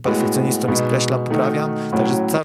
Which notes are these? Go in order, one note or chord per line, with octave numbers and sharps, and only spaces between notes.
A2 G#3 B3 F#4
B2 G#3 D#4
D#3 A3 D#4 F#4
A2 F#3 C#4 F#4